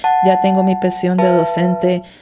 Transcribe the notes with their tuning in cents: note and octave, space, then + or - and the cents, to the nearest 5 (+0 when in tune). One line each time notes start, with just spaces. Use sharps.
F#5 +0 A5 +0
B4 -5 E5 +40 A5 +0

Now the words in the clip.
ya tengo mi pensión de docente